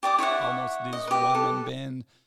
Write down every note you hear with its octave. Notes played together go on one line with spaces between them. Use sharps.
G4 D5 D6 D#6
E4 C#5 E5 F#5
D#5
G4 B4
A4